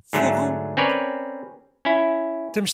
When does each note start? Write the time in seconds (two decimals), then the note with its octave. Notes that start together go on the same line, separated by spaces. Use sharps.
0.13 G#2 D3 F#3 A3
0.77 C4 C#4 A#4 B4 C#5 D5
1.85 C#4 E4